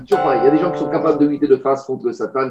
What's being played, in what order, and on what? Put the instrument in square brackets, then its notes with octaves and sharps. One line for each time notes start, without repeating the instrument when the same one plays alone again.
[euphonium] D3 [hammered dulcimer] G3 [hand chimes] C5 C6 E6 [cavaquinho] F#5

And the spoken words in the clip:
Toujours pareil. Il y a des gens qui sont capables de lutter de face contre le Satan,